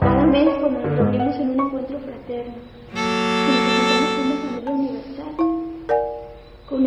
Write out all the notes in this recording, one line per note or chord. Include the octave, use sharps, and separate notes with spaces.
C2
C5
C#5
D3
G#2
F#5
C#6
F#3 A#3 A4
A5
E4 F5
A#4 D5 F#5 G#5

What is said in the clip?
cada mes cuando nos reunimos en un encuentro fraterno, sino que contamos con una familia universal, con